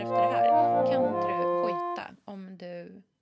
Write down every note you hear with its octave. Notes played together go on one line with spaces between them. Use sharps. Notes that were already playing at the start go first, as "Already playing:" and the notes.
Already playing: A#2
A#3 C5
A#3 D5
D5
A#2 D#4
D4
F3 D4
C4
G#2 C4
D4
F3 F4
F3